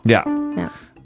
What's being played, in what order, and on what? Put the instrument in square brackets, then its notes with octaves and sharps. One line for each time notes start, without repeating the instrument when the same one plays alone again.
[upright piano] D4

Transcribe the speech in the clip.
Ja. Ja.